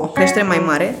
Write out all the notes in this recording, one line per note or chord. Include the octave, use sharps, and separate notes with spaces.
C#4 F#4
F#3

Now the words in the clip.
o creștere mai mare.